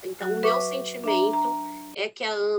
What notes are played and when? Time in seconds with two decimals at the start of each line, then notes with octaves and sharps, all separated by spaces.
0.21 F#3 F#4
0.43 B4 E5 C#6 D6
1.04 D4 E5 A#5
1.33 A#5